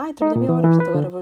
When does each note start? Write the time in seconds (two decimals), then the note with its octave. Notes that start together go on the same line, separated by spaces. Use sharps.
0.22 D#4
0.36 A#2
0.49 E3
0.64 E3
0.80 B4
0.95 D3